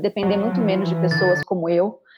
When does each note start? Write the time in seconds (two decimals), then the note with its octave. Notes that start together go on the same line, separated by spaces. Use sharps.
0.23 F#3
0.52 F3
0.60 E3
0.68 F3
0.82 E3
1.11 D3 A6